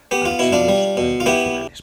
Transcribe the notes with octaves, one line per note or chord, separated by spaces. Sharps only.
B3 G4
F4
B2 E4
D4 F4
G3
B2
F4
B3 E4 G4